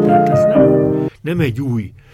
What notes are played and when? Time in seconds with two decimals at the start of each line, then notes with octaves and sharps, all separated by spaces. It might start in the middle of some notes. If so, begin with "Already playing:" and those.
Already playing: D3 F3 G#3
0.09 F5
0.32 D#5
0.55 C3 D#3 G3 D5